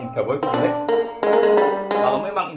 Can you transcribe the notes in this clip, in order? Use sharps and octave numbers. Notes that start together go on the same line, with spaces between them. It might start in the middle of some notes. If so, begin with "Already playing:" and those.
Already playing: C4
C4
D4
A#3
G#3
A#3
G#3
G3
G#3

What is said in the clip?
Indawa itu milik. Kalau memang